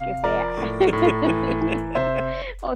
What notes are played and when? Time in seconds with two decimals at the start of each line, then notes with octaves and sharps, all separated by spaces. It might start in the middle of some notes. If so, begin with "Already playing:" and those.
Already playing: C3 F5
0.23 F3 A#4 D5
0.57 A2
0.93 A2
1.26 E3
1.61 E3
1.95 C3 C5 E5